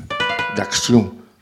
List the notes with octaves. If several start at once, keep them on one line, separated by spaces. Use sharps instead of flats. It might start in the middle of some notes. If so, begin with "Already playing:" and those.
D5
B4
F5
B4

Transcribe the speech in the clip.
d'action